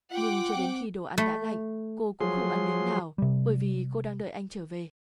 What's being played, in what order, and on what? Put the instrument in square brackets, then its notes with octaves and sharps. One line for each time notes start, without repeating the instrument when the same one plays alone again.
[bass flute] F4 [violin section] F#5 G5 D6
[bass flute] C4
[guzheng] A3
[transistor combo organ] F3 F#3 G#4 C6
[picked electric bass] C3 G3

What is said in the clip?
Nhưng cho đến khi đồ ăn đã lạnh, cô cũng không ăn miếng nào, bởi vì cô đang đợi anh trở về.